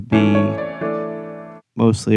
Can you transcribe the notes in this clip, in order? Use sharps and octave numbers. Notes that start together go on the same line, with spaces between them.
E3 A3 C#4
C#5
D5
E3 A3 D4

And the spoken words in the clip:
be mostly